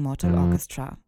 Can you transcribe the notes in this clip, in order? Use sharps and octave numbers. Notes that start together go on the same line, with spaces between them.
F2